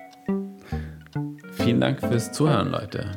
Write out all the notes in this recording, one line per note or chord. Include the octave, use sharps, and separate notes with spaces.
G3
D#2
D3
G2 A3 C4
G2 A3 C4
F3 A#3 D4